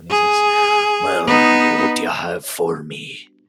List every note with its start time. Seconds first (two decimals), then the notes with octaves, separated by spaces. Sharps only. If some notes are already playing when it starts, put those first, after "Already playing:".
0.10 G#4
1.27 B3 D#4